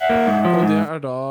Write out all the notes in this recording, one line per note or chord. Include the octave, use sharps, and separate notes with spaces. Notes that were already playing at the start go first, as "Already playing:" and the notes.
Already playing: E5 F#5
A#3
G#2
F3
G#2